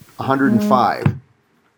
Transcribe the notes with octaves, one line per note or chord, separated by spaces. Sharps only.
G#3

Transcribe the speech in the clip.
105.